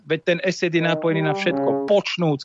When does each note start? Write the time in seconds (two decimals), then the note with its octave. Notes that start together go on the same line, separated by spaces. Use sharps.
0.75 D#3
1.11 G3
1.48 C#3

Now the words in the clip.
veď ten eset je napojený na všetko. Počnúc